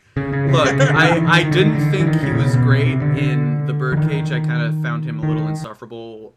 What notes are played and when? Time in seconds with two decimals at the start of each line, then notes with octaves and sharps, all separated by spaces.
0.17 C#3
0.33 C#3
0.48 C3
0.64 C#3
0.80 D3
0.96 D#3
1.11 E3
1.28 D#3
1.43 D#3
1.51 D3
1.60 D#3
1.75 D3
2.00 E3
2.07 D#3
2.23 C#3
2.32 A#2
2.39 B2
2.54 B2
2.70 C3
2.85 C3
3.02 D3
3.18 D3
3.92 E3
3.97 D#3
5.23 D#3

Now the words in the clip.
Look, I I didn't think he was great in the Birdcage. I kind of found him a little insufferable.